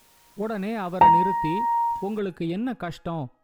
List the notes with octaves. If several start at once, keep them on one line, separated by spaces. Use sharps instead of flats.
A#5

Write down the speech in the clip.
உடனே அவரை நிறுத்தி உங்களுக்கு என்ன கஷ்டம்?